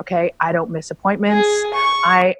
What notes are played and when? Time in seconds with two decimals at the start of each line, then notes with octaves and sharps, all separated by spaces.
1.28 G#4
1.74 C#6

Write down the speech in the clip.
okay? I don't miss appointments. I